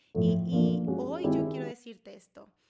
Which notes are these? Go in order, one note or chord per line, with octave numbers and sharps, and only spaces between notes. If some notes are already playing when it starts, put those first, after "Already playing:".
A2 F3 A3
A#2 F3 A#3 D4 F4
G#3 C#4 F#4
D#3 G#3 C4 E4 G4